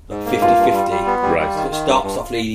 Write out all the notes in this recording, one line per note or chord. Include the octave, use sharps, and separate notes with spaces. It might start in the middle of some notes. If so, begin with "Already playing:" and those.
G#2
A#3
G2 F4
G2
G3
G3
B3
G3
G3
D#3
D#3
G2
G2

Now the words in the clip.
like 50-50. right. So it starts off leading